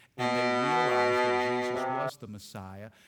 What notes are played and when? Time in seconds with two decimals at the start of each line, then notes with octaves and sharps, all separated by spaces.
0.17 B2
1.72 C3